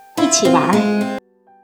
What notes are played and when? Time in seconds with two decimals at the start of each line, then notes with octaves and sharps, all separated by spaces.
0.17 E4 F4
0.45 C4 F4
0.73 G#3
1.01 C4